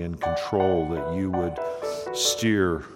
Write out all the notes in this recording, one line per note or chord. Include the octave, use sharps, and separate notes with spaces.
D5 F#5
D5 F#5
B4 E5
D5 F#5
B4 E5
A4 D5
F#4 B4
A4 D5